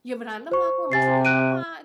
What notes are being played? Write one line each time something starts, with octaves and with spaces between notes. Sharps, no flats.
C5 C#6
C3 G#5 A6 C7
F#6 D7 D#7